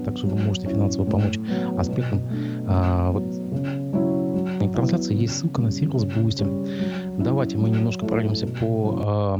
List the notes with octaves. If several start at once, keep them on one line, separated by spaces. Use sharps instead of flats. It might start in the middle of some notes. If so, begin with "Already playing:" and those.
Already playing: F#3 B3 D4
F#3
C#4 E4
A2
F#3 B3
B2
A3 D4
A2
F#3 B3
C#3
F#3 C#4 E4
F#3
B3 E4
C#3
G3 C#4
C#3
G3 C#4
F#3
C#4 E4
F#3
A3 E4
B2
F#3 C#4 E4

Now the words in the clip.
Также вы можете финансово помочь аспектам а, в описании трансляции есть ссылка на сервис Boosty. Давайте мы немножко пройдемся по